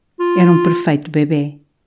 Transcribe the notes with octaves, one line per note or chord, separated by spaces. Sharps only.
F4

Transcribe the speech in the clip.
Era um perfeito bebê.